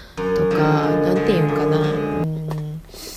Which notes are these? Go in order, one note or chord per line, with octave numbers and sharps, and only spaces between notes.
F#2
D3 F3 G#3
F#2
D3 F3 G#3
F#2
D3 F3 G#3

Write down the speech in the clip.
とか、何て言うんかな、うん、